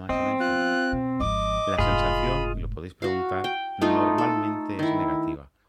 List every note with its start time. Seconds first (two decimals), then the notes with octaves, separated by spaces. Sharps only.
0.09 F3 B3 C4 D#5
0.40 F4 F#6
0.92 F2 B2
1.20 G#1 F3 D#5 D6
1.78 F1 G#2 F4 G#4 B5
3.02 F#4 F5
3.44 G5
3.81 A3 D#4 F4
4.18 A4
4.79 D#3 E4